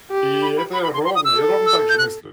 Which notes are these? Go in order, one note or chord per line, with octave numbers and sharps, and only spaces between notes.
G4
B5
B5
B5
B5
C6
C6
D#6
E6
A4
E6
G6
F#6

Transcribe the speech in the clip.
И это ровно, я ровно так же мыслю.